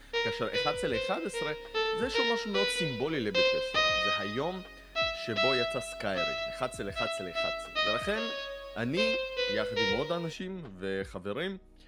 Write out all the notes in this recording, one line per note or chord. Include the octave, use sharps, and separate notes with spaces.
A#4
B4
C5
A#4
A4
A#4
B4
C5
D#5
E5
E5
E5
E5
E5
D#5
C#5
C5
B4
A#4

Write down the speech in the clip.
כאשר 11 ל-11 זה איזשהו משהו מאוד סימבולי לבתסדה, זה היום שבו יצא Skyrim, 11 ל-11 ל-11. ולכן אני, יחד עם עוד אנשים וחברים,